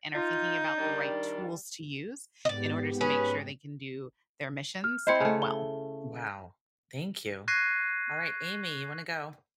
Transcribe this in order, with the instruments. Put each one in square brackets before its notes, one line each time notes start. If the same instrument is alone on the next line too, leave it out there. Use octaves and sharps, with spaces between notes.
[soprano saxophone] D#4 [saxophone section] F4 [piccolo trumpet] G6
[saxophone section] D#3 G3 D4
[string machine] G#2 B3 G4 [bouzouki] D5 D#5
[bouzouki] C#4 G#4 [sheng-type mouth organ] B4
[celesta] F6
[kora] C4 E4 C5 [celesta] D#5 C#7
[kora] C#3 A3
[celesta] G7
[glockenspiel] C#6 F#6 G#6 A#6 C7 D#7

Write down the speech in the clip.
and are thinking about the right tools to use in order to make sure they can do their missions uh, well. Wow. Thank you. All right, Amy, you want to go?